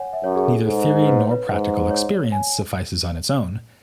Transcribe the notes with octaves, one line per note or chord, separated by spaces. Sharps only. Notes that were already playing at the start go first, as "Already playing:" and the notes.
Already playing: C#5 F#5 G#5
E5
F#2 C#5
G#4
A4
G#2 A4
B4
C#5
B4
G#2
C#5
G#5